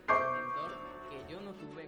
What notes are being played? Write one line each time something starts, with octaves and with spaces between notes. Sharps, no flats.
C5 E5 C#6 D6 G6 C7